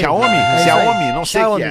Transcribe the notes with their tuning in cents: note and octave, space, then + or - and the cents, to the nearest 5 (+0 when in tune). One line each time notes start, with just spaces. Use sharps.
F5 +0 A5 +0